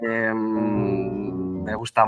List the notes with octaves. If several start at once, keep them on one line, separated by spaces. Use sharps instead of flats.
E6
A#2
B1
F#2
E2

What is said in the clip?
Em, me gustan